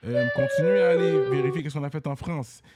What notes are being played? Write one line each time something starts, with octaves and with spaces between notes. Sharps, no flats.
D5
C#5
B4
G4
F#4